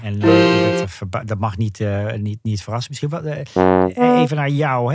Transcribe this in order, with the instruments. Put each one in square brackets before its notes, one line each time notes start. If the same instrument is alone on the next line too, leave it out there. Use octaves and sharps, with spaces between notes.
[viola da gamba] F3 G4 C5 [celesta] E4 A#4
[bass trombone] F#2
B3